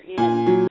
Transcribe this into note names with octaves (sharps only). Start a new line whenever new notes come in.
A#2 G#5
F#3